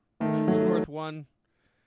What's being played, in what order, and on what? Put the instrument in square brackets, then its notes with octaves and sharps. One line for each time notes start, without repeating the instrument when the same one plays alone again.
[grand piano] D#3 [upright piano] A3 A4
[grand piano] F#3 [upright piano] A3 A4